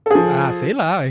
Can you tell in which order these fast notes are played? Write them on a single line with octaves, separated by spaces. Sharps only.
A4 G#4 F3